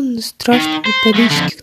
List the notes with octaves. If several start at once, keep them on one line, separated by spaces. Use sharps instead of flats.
D#3
C5
G#3 A3
F2 D3